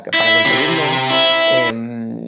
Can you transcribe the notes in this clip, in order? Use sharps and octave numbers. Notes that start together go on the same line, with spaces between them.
E4
C3
E4